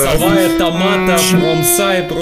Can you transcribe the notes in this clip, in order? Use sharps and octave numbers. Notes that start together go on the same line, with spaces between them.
E4
F#3
F4